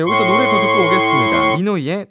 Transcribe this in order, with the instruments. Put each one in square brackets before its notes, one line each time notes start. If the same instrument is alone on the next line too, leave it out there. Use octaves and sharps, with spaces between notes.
[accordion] A2 C6 C#6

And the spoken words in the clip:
여기서 노래 더 듣고 오겠습니다. 미노이의